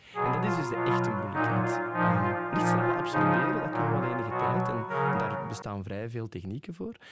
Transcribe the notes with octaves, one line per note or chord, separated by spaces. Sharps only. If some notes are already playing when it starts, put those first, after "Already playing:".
B2 F#3 G#4
F4
B2 F#3 F4
A#2 F#3 D#4
F4
A#2 F3 D#4
F4
A#2 F3 D#4
F4
C#3 F3 D#4
A#2 F#3
F4
B2 F#3 F#4
C#3 F#3 A#4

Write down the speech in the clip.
En dat is dus de echte moeilijkheid. Ehm, lichtstralen absorberen, dat kunnen we al enige tijd. En, en daar bestaan vrij veel technieken voor.